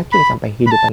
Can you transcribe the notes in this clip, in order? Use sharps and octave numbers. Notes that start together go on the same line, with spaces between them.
B5
B5
A5